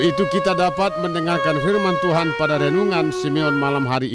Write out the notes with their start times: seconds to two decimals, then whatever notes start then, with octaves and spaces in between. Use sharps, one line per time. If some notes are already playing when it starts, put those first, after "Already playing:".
Already playing: C#5
0.88 D#5
1.31 C#5
1.72 C#5
2.13 A#4
2.56 F#4
2.96 F#4
3.39 A#4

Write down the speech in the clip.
itu kita dapat mendengarkan firman Tuhan pada renungan Simeon malam hari